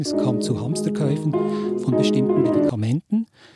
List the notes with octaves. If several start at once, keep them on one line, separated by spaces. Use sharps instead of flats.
D4
G#3 D#4
D#3
G#3
D#3
G#3 F4
B2
G#3 D#4
B2
F4
E4
D#4
D#3 D4